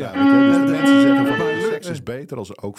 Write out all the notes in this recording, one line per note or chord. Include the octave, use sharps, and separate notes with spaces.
C#4
C#4
A4